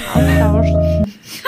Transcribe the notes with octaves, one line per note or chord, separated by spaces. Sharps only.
E2 C#3 E3 D#5
D#5
E5
D#5